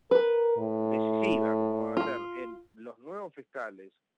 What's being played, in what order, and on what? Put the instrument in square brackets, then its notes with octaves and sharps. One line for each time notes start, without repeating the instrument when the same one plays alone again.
[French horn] A#4 [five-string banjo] B4
[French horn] A2
[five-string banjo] F4